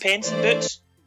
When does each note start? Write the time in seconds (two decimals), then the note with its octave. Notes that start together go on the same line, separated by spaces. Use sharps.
0.24 E3 A3 D4 C5 D5